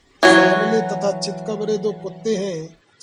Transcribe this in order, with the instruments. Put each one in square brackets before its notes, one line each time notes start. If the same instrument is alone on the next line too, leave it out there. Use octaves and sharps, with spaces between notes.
[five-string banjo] E3 F#3 F#4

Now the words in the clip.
सांवले तथा चितकबरे दो कुत्ते हैं